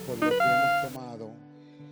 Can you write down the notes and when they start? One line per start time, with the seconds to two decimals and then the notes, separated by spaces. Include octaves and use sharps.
0.21 D#4
0.31 B4
0.40 F5